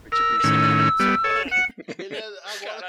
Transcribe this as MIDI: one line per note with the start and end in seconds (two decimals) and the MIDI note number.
0.12 0.36 70
0.12 1.39 88
0.44 0.89 45
0.44 0.89 51
0.44 0.89 61
0.99 1.15 55
0.99 1.15 59
1.24 1.43 69
1.24 1.43 73
1.52 1.65 78
1.52 1.66 97